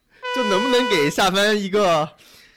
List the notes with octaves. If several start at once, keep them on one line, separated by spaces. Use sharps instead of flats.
B4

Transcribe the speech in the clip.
就能不能给下番一个